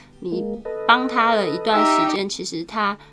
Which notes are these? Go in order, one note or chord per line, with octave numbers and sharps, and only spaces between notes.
G#3 A#3
A4 B4 D#5
D#4 G4 E5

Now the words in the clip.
你帮他了一段时间，其实他